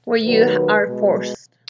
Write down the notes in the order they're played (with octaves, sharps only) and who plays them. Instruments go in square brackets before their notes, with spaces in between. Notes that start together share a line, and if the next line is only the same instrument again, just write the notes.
[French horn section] D#2 D#3 F#3 B4
B2 G#3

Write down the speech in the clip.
Where you are forced